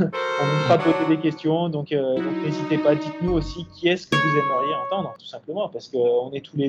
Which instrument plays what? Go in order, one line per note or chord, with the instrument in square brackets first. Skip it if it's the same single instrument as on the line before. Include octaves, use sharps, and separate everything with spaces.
[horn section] F#4 A4 A#4 C5
F#3 D4
[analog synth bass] F#3 [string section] D#4 [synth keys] E4 F#4
[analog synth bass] D4
[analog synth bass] F#1 [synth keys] C#6
[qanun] C#5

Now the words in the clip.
on vous fera poser des questions, donc, euh, donc n'hésitez pas. Dites-nous aussi qui est-ce que vous aimeriez entendre, tout simplement, parce qu'on est tous les